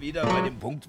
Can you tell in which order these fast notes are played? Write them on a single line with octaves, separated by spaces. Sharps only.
A#2 A3 F#3 G#3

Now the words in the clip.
wieder bei dem Punkt